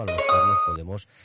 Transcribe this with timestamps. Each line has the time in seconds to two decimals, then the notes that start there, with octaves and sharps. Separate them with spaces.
0.08 D#5
0.18 C#5
0.29 D#6